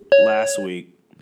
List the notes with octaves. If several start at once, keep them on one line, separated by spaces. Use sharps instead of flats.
C#5